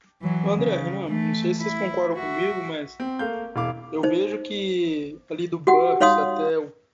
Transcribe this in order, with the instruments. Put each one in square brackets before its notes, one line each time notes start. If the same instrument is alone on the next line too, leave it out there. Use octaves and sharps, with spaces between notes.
[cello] E3 F#3
C#3
E3 A3
E4
F#4 E5
[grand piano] C4
A3 A#3 F5 G6
E1 E4 F5 D6
[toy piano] D#4 C5
F#4 G4 F#5
D#4 C#5 F5 C6 D#6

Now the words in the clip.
André, Renan, não sei se vocês concordam comigo, mas eu vejo que ali do Bucks até o,